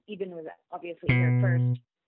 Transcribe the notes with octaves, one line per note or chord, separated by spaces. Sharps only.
B2